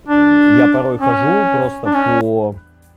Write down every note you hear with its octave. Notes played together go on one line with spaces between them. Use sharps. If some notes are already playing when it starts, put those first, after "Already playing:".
D4
C#4
D4
C#4